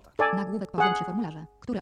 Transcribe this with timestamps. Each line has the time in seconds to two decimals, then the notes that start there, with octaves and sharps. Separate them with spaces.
0.19 A4 D5 G#5
0.78 G#4 F#5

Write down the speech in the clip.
tak. Nagłówek poziom 3 formularze, które